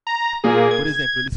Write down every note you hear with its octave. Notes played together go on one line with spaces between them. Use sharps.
A#5
A#2 A#3 G#4
G#6